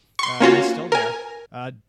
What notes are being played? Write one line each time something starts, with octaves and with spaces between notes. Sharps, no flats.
C6 C#6
A#3 C#4 F4 F#4
A#4 G#5